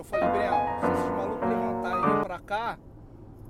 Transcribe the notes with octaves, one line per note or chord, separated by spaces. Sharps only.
D#5
F2 F3 B3 F5
D#5
G#5
A#5
F#2 F3 B3 D4
A#2 F#3 A#3
D#6
D3 G#3 D6